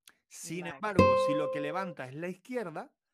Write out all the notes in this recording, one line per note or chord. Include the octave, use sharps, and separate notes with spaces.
C5